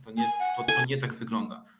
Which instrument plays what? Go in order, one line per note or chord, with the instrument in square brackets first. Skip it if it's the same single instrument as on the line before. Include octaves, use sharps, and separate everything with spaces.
[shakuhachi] G#5
F#5
[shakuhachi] A4 [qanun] G#5